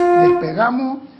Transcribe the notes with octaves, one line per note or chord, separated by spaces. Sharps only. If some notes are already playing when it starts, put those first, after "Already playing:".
Already playing: F4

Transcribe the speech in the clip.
Despegamos.